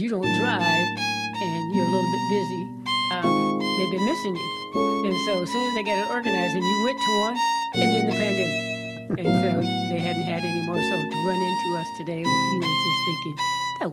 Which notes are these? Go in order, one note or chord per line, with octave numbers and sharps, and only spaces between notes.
A2 F#3 A#3 D4 A5
A5
G#5
A#5
B2 G3 C4 A#5
C6
D#3 G#3 C4 F4 G#4 C#6
C6
B5
C6
G#3 C#4 F4 A4 C#6
C6
B5
A#5
A3 C#4 F4 A4 A5
B5
B5
A#5
A#2 F#3 A#3 C#4 F4 F#5
E5
A2 F#3 B3 E4 F5
F#5
F#5
G#5
A3 C#4 F#4 A#4 A5
A#5
C3 E3 G#3 C4 B5
C6
B5